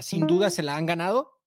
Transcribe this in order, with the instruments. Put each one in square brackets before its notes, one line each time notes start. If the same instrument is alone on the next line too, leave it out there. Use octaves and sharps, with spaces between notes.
[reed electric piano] G3
D#4
F4